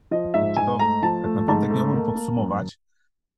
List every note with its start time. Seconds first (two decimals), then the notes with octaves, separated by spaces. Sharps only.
0.11 F3 D#5
0.34 G#2 E5
0.57 G#2 G#5
0.79 A3 A#5
1.02 F3 A5
1.25 A3
1.48 G#2 A5
1.70 A3
1.94 A#3
2.15 A#3
2.38 F#2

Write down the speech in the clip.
Czy to tak naprawdę, jak miałbym podsumować,